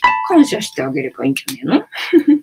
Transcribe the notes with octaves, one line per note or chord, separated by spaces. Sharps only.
A5 B5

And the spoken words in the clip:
感謝してあげればいいんじゃないの？